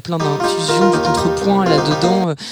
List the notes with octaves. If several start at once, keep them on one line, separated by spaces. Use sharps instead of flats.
G3 D#4 G4
F4
G3 D#4 G4
D#3 F4 A#4
F4 A#4
D#2 D#4 G4
F4 A#4
G3 D#4 G4
C2
C2 C4 F4
D#4 G4
G3 D#4 G4
A#3 D#4